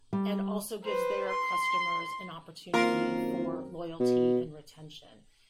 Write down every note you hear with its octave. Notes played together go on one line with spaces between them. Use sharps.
G3
B4 C5
C6
F#2 D#3 A#3 C4 F4 A#4 C6
B2